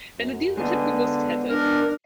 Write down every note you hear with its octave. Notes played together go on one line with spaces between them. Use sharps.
F#2
D3 G#3 B3 D#4
D4 A#4